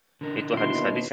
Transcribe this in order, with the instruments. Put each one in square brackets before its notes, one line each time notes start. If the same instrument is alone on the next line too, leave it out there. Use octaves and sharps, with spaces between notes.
[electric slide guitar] D3 A#4
[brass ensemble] D#2 B2 [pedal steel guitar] E4 C6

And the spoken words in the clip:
Itu hadis-hadis